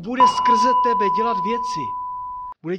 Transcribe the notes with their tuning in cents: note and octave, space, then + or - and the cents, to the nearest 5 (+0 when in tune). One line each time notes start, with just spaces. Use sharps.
B5 +15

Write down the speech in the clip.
bude skrze tebe dělat věci. Bude